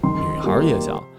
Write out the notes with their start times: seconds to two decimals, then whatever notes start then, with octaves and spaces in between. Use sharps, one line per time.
0.03 D#3 C6
0.44 G3 A#3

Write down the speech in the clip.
女孩也想，